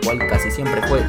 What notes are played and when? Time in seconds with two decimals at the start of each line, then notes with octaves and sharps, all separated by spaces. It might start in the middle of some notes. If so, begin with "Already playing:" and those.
0.09 C#7
0.21 B2 F#3 A3 B6
0.83 E3 G#3 G#6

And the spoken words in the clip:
cual casi siempre fue